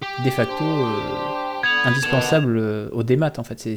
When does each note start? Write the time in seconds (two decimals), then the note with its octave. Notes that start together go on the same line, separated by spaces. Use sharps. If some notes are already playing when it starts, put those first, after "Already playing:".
0.03 G4
0.48 D4 C5
1.63 D3 B3 G#6 F7
2.03 B2 D#3 B3 A4 F#5 E7